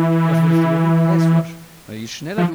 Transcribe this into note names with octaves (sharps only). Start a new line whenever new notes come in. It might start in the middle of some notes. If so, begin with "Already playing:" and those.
Already playing: E3
F3